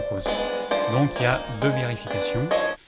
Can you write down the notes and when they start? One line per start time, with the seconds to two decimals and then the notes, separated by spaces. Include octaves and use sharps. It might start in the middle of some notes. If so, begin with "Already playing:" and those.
Already playing: C5 D5
0.26 G#3 B3 D4
0.71 F3 C5 D5
1.16 A#3 D#4
1.62 G#3
2.07 B3 D4
2.51 F3 C#5 D#5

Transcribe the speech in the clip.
cause. Donc il y a deux vérifications.